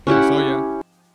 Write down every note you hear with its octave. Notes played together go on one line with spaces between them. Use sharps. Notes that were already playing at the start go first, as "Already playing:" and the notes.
C#4 E4 G4 F#5